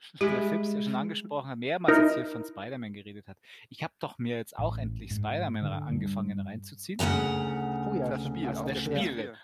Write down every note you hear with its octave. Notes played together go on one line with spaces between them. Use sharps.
G#3 E4 G4
D#4 E4 A#4
A1
G#2
D3
G2
D2 C#3 F3 F#5 A#5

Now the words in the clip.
der Fips ja schon angesprochen hat, mehrmals jetzt hier von Spider-Man geredet hat. Ich habe doch mir jetzt auch endlich Spider-Man angefangen reinzuziehen. oh ja, das stimmt. Spiel, Also Das der Spiel, PS4.